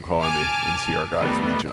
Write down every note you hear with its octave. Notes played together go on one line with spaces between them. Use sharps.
G#5 A5 D6 F6
D#3 G3 A3 B3